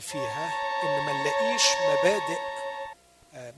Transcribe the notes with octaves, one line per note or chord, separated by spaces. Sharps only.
C#5 A5 A#5